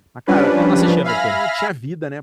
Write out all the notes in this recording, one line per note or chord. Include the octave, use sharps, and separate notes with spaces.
F3 G3 C#4 D4 B4
E5 F5 G#5 B5 F6 A#6